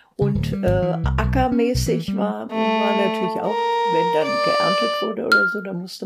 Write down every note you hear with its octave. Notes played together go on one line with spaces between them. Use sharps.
C#3
D1
G3
G#1
E3
C2
B1
C#4
B1
E3
G3
A3
A#4
D5
F6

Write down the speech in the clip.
Und äh, ackermäßig war, war natürlich auch, wenn dann geerntet wurde oder so, da musste